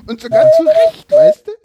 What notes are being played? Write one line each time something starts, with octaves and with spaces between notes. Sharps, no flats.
E5
D#5
E5
D#5
E5
D5
D#5